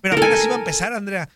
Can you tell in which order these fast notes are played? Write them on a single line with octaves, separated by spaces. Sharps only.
A#4 A4 G#5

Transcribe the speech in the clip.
Pero apenas iba a empezar, Andrea.